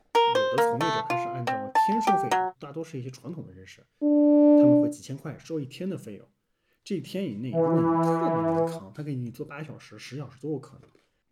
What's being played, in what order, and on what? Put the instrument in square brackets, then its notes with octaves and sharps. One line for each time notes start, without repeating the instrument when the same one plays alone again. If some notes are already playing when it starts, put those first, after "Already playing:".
[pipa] A#4
C5
A#3
A3
F4
C4
A5
G4
F#3
[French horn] D4
[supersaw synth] E3